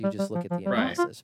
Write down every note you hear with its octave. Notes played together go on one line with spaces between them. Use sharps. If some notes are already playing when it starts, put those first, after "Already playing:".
G3
G3
F3
F3
G3
A3
C4
F4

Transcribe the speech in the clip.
You just look at the analysis.